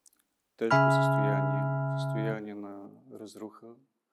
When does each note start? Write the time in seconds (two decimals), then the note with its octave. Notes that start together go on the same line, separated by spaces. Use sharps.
0.71 C#3 E5 G#5 B5 F6